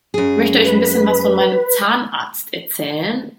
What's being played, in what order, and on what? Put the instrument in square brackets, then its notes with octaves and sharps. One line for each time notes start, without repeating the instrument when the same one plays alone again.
[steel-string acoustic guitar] F#2 G#4
[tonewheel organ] B4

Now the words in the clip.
Ich möchte euch ein bisschen was von meinem Zahnarzt erzählen.